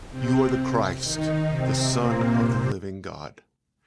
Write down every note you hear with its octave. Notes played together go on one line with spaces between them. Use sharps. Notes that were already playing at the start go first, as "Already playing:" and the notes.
C3 C4
D#3 D#4
C3 C4
A#2 A#3
C3 C4